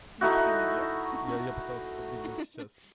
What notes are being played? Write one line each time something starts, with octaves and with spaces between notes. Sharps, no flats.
A3 D#4 E4 F#4